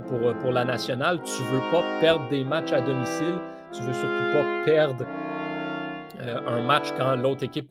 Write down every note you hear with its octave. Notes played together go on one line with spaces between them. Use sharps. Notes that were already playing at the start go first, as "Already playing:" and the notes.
Already playing: A2 F3 G#3 C4
G#3 C4 D#4 F#4 A#4
E3 G3 C4 E4 G4
G#3 C4 F4
D#3 F#3 A3 C#4 F4
D3 G3 B3 E4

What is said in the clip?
pour, pour la nationale, tu ne veux pas perdre des matchs à domicile. Tu ne veux surtout pas perdre un match quand l'autre équipe